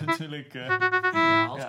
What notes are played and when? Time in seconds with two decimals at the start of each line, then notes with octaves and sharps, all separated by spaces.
0.08 E4
0.70 F#4
0.81 F#4
0.92 F#4
1.04 F#4
1.15 E4